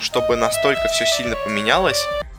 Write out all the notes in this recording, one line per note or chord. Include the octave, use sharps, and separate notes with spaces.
D#5
D#5
E5
E5
E5
D5
D5
C#5
D5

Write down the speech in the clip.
чтобы настолько все сильно поменялось,